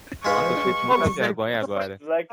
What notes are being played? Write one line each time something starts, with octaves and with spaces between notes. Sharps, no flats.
G#3 F4 B4 C#6